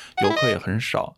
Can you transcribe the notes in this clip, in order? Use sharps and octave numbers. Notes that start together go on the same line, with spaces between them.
F#5
G#4
E4
D#5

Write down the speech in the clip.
游客也很少。